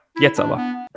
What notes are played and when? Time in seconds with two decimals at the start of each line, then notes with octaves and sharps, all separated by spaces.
0.16 E4
0.37 D4
0.57 B3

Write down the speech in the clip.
jetzt aber.